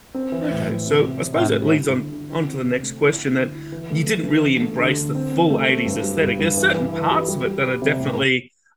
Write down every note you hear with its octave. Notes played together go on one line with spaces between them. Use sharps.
C4
E3
A2
E3
C3
C3
C3
C4
G3
E4
D3
D3
E4
C4
C3
A3
E4
E4
D3
E4
E3
A3
A3
E3
D4
A3
D3
D3
C4
C4
A3
C4
G2
G3
G2
G2
E3
E3
E4
G3
G3
G3
G3
C3
A2